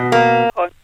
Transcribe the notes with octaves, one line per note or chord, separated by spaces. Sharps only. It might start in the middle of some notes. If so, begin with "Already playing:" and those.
Already playing: B2
A#3